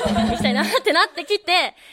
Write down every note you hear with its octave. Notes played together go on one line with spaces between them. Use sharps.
G#3
A3
E4
G#3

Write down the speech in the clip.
きたいなってなってきて、